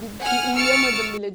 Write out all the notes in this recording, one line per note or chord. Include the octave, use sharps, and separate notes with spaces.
F#5 G#5 F6
C#6 E6 F6 A6 C#7 D7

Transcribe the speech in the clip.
Bir, bir uyuyamadım bile.